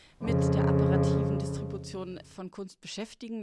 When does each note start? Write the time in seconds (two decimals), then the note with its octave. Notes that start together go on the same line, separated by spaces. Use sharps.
0.22 F2 C#3